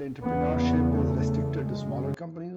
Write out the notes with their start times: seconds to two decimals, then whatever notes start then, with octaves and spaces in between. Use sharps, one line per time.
0.22 E2 C#3 B3
0.59 B3
0.95 A3
1.67 F#2 C#3 G#3